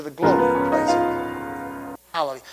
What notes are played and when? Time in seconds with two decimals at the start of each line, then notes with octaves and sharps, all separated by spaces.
0.22 C#2 C#3 F3 B3 F4 A#4
0.38 B3 B4
0.55 C#4 C#5
0.72 D#4 D#5
0.88 F4 F5